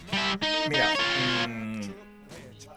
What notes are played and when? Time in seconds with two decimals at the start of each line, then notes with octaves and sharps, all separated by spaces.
0.13 G3 E5
0.42 D#4
0.74 D#4
0.95 F4 C#5